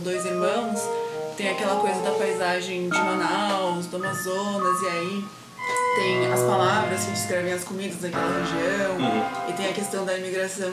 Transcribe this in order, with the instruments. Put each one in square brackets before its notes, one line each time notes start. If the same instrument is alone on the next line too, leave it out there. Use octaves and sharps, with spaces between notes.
[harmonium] D#5
G#3
F5
A#4
D#3
C4
G#4
F#3
A4
[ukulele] D#4 A5 [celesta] F6 C#7
[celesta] D#6 A6
C#6 D#6
[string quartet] B4 B5 C6
[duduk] B2 [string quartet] E3
[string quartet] G#2 F4
[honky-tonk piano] C2 C#3 A3 D5 G#5 E6
B3 C4 G4 F5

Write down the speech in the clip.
Dois Irmãos tem aquela coisa da paisagem de Manaus, do Amazonas, e aí tem as palavras que descrevem as comidas daquela região, Uhum. e tem a questão da imigração